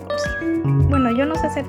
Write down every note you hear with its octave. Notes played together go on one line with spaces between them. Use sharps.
D5
G#6
E4
C#3
F2
E6
B4
A5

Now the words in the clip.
conocida. Bueno, yo no sé hacer